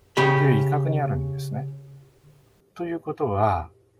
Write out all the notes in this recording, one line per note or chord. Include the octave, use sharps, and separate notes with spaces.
C#3 G4 B5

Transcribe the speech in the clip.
っていう威嚇にあるんですね。ということは、